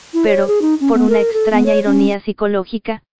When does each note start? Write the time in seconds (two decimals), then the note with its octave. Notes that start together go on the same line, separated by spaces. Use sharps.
0.14 E4
0.27 C#5
0.48 G#4
0.62 D#4
0.81 C#4
0.94 B3
1.09 A#4
1.33 A4
1.53 B3
1.66 C#5
1.86 C#4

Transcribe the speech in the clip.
pero, por una extraña ironía psicológica,